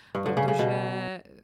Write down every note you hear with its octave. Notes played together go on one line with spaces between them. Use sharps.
G2
D3
C#3
C#3
B2